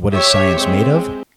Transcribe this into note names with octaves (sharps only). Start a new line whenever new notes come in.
G4 C#5 E5
G#3 C4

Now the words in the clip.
what is science made of?